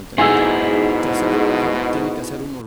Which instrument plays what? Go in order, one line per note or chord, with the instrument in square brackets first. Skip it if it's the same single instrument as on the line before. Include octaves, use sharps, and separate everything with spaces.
[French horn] G#2 [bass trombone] B2 [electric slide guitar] D#4 E4 G#4 [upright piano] G#5 E6